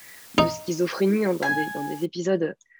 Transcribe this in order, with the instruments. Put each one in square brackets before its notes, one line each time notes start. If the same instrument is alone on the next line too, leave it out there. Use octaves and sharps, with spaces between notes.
[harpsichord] D#4
[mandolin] G#5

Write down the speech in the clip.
de schizophrénie dans des épisodes